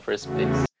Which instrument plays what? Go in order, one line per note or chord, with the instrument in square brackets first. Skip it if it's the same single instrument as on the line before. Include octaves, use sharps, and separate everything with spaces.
[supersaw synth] E2 C#3 A3 F#4